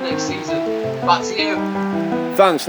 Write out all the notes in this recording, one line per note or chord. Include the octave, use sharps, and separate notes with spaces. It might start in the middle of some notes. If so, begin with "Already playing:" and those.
Already playing: C4
D#3
D#3
E4
A3
C3
B3
A4
D#4
G3
G3
E3
B3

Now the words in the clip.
next season. Back to you. Thanks,